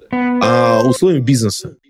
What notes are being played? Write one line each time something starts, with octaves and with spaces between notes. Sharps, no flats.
B3
C5